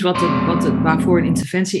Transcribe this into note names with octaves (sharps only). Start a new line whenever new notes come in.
F2 B2 G#3 C#5 D5 C6